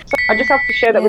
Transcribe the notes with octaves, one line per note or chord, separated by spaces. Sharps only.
C#7
B6
B6
C#7